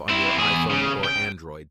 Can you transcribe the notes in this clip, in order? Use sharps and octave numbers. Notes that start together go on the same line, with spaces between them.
C4 E4
E2 G#4
C#3
G5